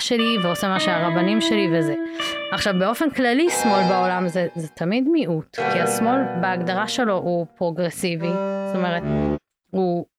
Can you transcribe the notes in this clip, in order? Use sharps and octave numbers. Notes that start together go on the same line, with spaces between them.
D5
D#4
E4
D5
B2 A#4 C5 G#5
B2 G3 A#3 B3
G3
D2